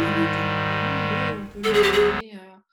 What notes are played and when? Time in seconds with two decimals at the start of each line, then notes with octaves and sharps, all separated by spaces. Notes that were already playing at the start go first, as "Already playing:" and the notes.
Already playing: G#2 D#3 G3 E4
1.64 D2 D3 F#3 B3 A4
1.74 G#4
1.83 G4
1.93 G#4